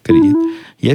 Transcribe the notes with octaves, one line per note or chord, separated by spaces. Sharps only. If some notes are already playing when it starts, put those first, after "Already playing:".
E4
D4
E4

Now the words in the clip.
кредит. Я